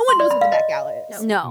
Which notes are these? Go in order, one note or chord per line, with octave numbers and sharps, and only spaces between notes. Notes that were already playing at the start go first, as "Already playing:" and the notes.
C6
D5
B5
F5
D#5